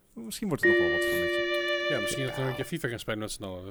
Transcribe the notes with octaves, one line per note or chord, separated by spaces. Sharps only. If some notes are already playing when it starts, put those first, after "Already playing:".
F4 D5 A#6